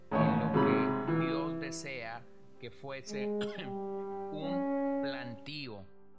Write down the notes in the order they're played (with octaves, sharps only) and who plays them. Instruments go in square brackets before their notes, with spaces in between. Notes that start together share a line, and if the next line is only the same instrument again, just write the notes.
[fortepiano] A1 D#2 C#4 C#5
G#2 C3 B5
E3
[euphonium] G#3
G3
C#4